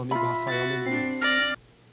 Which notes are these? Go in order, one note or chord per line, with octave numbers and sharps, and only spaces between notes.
F4 E5 B5
F#4 A6
C4 D4 C7
D5 F6 A#6